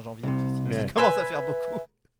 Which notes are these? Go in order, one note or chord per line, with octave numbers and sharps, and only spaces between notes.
C2 C3
B4 E5 G#5 C6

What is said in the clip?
janvier parce que sinon ça commence à faire beaucoup.